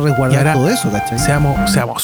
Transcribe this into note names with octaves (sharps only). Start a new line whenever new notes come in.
F5
G5
F5
G5
G5
D4 F5
A#3
G3 F5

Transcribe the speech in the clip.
resguardar ahora, todo eso, ¿cachai? Seamos seamos